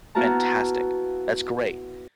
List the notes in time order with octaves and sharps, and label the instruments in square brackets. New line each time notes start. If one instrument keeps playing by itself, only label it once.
[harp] B3 E4 F#4 F5 A5 A#5